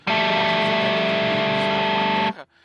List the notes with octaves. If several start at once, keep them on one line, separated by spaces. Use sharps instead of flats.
G3 A3